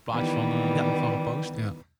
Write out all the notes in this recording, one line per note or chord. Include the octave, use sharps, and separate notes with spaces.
D#3 E3 G3 B3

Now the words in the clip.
plaatje van, eh, Ja. van gepost. Ja.